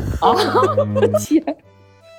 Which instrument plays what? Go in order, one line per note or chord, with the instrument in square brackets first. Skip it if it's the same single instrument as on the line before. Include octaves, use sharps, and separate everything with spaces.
[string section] G#2 [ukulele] A#4 F#5 A#5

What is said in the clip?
啊，天！